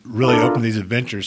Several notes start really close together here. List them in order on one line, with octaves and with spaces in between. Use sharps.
E4 A4 D4 A#4 F4